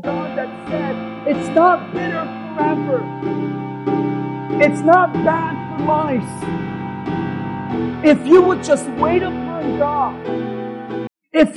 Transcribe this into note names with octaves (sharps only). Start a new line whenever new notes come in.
A1 A2 F3 C4 F4
A1 A2 F3 C4 F4
A1 A2 F3 C4 F4
A1 A2 F3 C4 F4
C3 E3 G3 D4
C3 E3 G3 D4
C3 E3 G3 D4
C3 E3 G3 D4
G1 F2 C3 E3
G1 F2 C3 E3
G1 F2 C3 E3
G1 F2 C3 E3
E2 B2 B3 E4 A4
E2 B2 B3 E4 A4
E2 B2 B3 E4 A4
E2 B2 B3 E4 A4
B2 A3 E4 G4 B4
B2 A3 E4 G4 B4